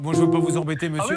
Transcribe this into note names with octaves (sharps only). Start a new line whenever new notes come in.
E3 F4